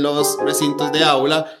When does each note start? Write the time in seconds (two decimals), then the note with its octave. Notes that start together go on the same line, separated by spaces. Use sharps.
0.19 G4 G#4 C6
0.39 D#4 F#4 G#4 C5 D#5 G#5
0.62 B5
0.79 B4 F#5 G5 A5
0.95 D4 D#4 F4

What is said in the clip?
los recintos de aula